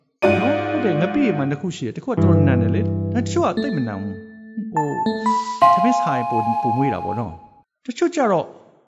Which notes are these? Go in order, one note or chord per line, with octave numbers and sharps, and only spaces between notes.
G#2 F4 F#4 D5 D#7
G2 E3
A3
A5
A3
B5
F5 G#5 C6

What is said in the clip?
နော်ဟုတ်တယ်ငပိမှာတစ်ခုရှိတယ်တစ်ခုကတော်တော်နန်တယ်လေဒါတချို့ကတိတ်မနန်ဘူးဟိုသမင်းဆိုင်ပုံပုံမွေးတာပေါ့နော်တချို့ကြတော့